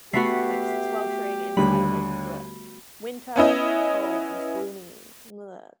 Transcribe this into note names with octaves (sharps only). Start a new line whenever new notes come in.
A3 B3 F#4 G4 E5 B6 C7
D#2 D3 G3 A3 B5
B3 C#4 E4 D#5